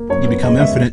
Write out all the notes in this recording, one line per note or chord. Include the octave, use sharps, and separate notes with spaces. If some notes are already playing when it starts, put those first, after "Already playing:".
Already playing: A#3
F#2 C#5
B3
C#3 D#5
G#3 E5